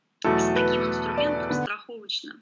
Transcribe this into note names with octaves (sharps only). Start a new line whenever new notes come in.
E2 B2 F#3 A3 E4 A4
B4
D5
D3 B3 B4